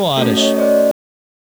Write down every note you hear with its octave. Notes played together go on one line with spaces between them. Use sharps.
A3 C#4 F#4 A4
C#5 D#5
D#5
C5 D5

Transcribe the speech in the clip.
horas.